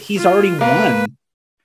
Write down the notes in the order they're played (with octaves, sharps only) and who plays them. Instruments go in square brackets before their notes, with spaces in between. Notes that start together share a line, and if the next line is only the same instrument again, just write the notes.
[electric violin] F4
[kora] A#3 [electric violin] B4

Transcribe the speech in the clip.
he's already won